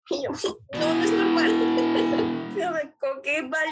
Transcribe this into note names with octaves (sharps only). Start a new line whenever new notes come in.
B2 E3